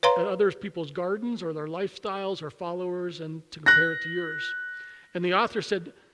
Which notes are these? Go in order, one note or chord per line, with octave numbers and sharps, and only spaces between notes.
B4 C#5 F5 A#5 C6
F#6 A#6